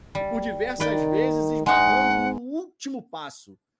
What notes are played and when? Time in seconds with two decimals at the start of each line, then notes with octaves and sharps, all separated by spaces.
0.15 G3
0.80 D#3 B4 D5 G5
1.66 G#2 G#3 D#4 F#5